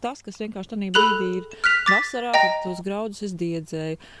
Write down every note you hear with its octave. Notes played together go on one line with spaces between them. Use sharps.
G#4 A4 B5 F#6 F7 F#7
F6 F#6 B6 F7
D6 A6 B6
D#5 G5 A#5 A#6